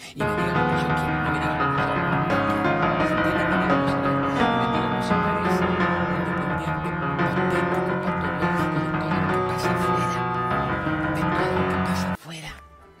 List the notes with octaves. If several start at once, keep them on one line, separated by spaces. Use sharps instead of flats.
D#2 G#3
F3
D#2 B3
D#2
D#2
D#3
F1
F1
C#3
G#1
F3
G#1
G#2 C#4
G#2
D#3 F4
A#1
F#1 D#4
F#1
F3
F#2
C#3 C#4
G#1
C#3
C#3
B3
B1 A#3
B2
B1
B1
F2 G#3
F2
F3 F#3
F1
F#1 F3
F#1
F#1
F#1
D#2
D#2
F3
C#3
F#1 F3
F3 F#3
F#1 F3
F#1 F#3
F#1
F2
F#1
F3
D#3
D#3
G#1
F#2
B2 F#3
B2
B1 F3
B2
B2
B2
B2
C#2
F#1
D#3
F#1
F2
F3
F#1 F#3
F#2
F#2